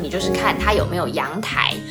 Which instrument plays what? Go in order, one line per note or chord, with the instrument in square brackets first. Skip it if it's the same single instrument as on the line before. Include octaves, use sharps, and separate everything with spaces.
[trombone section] A#1 G#2 D#3 F#3 [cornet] C#4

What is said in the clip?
你就是看它有没有阳台，